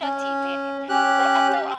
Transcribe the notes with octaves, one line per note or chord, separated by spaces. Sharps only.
C#4
C#4 G4 F#6